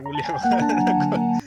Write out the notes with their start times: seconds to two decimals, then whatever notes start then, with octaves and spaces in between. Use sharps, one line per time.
0.06 A#5
0.15 A5
0.24 G#5
0.34 G5
0.43 A#3 F#5
0.53 A#5
0.61 D4 A5
0.71 G#5
0.79 F#3
0.97 D3
1.14 A#3